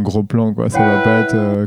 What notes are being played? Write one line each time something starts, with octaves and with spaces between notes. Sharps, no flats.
E4 B4 C#5 F#5 G5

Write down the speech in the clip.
gros plan quoi. Ça va pas être euh,